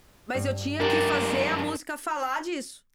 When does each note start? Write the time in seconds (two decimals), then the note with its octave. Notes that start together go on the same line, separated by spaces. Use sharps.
0.34 G2
0.80 F#2 D4 G4 A#4